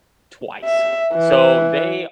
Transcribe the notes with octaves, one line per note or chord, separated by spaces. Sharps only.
E5
E3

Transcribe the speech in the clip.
twice. So they